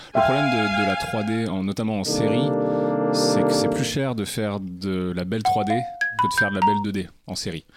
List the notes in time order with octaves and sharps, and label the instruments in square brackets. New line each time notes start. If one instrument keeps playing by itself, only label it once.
[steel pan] E5 G5 C6 [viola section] F5 G#5
[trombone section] C3 D#3 G3 A#3 D4 A4
[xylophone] F#5
F5
G#6
B5
G6
A#5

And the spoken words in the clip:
Le problème de, la 3D, en, notamment en série, c'est que c'est plus cher de faire de la belle 3D que de faire de la belle 2D en série.